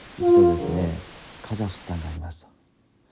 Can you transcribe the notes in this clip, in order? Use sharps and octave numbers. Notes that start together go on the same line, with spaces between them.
F4
F#2 C#3 E3